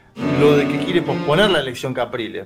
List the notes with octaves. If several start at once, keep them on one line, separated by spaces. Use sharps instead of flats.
F#2 D3 B3
F3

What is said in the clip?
lo de que quiere posponer la elección Capriles.